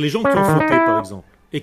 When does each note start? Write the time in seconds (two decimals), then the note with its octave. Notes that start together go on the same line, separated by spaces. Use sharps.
0.24 C#4
0.36 G3
0.48 D#3
0.60 D#4
0.72 E4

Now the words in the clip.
les gens qui ont fauté, par exemple, et